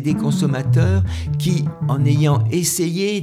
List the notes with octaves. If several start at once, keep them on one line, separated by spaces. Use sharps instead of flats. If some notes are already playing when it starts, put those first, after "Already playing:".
F#3
A3
F#3
E3
B2
F#2
E2
D3
D3
E3
D3
B2
D3
A2